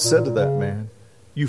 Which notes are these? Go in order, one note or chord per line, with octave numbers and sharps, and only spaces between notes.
A#2
A#2
A#2
C#3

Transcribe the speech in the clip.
said to that man, you